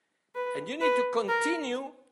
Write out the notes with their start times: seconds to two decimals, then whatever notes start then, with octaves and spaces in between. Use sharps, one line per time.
0.35 B4
0.81 B4
1.29 A#4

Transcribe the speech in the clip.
and you need to continue